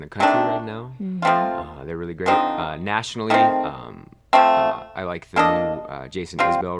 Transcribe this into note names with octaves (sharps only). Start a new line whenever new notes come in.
C3 D#3 A3 D4
F3 A3 C4 F4
D3 F3 C4 D#4
D#3 A3 C4
F3 A3 C4
A#3 D4 A4 D#5
G3 C4 F4